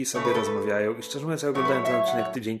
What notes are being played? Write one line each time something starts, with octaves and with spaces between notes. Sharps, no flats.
C#3 A3 C#5
B4
A4
B4
A2 F#3 A3 C#5
B4
C#5
E5
C#5
F#5
C#5